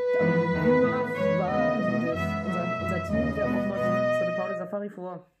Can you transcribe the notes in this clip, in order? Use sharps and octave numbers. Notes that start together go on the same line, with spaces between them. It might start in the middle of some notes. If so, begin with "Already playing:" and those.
Already playing: B4
G#2 E3 B3
E2 D#3 A3
A2 E3 B3
F#2 E3 G#3 C#5
D#2 C#3 G#3 B3 D#5
B2 A3
F#2 E3 G#3 B3 E5
B2 F#3 A3 E5
F#2 E3 G#3
D#2 C#3 E3 D#5
B2 G#3 B3
B2 G#3 B3 D#5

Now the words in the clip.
aber mit dem Hümer war, also mhm. das, unser, unser Team, wir haben auch mal so, ein, so eine Paula Safari vor